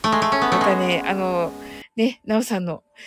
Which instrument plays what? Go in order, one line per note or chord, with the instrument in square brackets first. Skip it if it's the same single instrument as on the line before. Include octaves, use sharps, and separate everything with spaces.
[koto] A3
G#3
A3
C#4
B3
A3
G#3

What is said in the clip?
またね、あの、ね、なおさんの